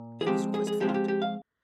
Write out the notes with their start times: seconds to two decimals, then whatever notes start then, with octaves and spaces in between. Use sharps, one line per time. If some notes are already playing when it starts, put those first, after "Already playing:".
Already playing: A#2
0.21 G#4
0.26 F3 G#3 C4 G4
0.54 G#4
0.67 G#4
0.80 F3 G#3 C4 G4
0.89 F4
0.94 G4
1.08 G4
1.22 F5